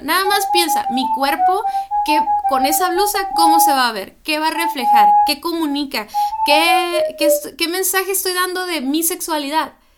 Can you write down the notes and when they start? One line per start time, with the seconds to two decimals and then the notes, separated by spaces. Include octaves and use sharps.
0.25 G#5
0.32 G5
0.49 G#5
0.67 G#5
0.85 G5
1.02 A5
1.21 G#5
1.38 F#5
1.64 G5
1.91 G#5
2.08 A5
2.26 G#5
2.44 G5
2.62 G5
2.79 F#5
2.96 G#5
3.14 G5
3.27 G5
3.32 G#5
4.55 A5
4.81 G#5
6.14 G#5
6.31 A5
6.42 A5
6.49 G#5
6.67 F#5
6.93 D#5
7.20 D5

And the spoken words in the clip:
Nada más piensa, mi cuerpo, que con esa blusa, ¿cómo se va a ver? ¿Qué va a reflejar? ¿Qué comunica? ¿Qué, qué, mensaje estoy dando de mi sexualidad?